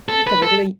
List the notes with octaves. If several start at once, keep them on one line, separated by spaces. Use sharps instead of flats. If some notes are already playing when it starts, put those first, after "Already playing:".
A4
B4
A4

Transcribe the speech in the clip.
感觉这个